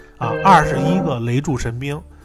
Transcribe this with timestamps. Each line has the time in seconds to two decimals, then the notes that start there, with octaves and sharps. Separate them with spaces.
0.23 D#3 C5
0.74 D#3 F#3 C4